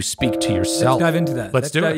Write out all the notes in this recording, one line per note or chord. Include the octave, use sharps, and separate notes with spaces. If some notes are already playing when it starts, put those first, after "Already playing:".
E4 C5 D5 D#5 F5 A5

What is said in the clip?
speak to yourself. Let's dive into that. Let's, do di- it.